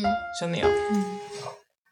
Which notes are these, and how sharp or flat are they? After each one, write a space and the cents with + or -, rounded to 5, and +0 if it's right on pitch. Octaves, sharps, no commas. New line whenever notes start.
F5 -5
G#4 -20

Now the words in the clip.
Känner jag.